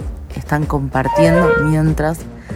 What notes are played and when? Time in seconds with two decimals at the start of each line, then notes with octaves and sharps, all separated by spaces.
1.05 A#5
1.14 D5
1.23 E5
1.33 C5
1.42 A#4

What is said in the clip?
están compartiendo mientras